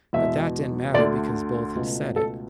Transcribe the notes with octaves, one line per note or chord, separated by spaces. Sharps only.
E2 B2 G#3 E5
D2 D3 A3 D5
C#2 B2 A3
A4